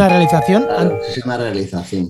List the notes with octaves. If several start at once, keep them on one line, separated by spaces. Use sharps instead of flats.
A#4 G#5
F5
D5
A#4
G#4
G5